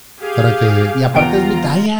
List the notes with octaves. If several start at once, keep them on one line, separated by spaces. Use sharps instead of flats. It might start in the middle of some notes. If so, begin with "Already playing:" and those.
G4 G#4 F5
E2 F4 G5 A#5 D7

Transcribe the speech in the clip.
para que. Y aparte es mi talla.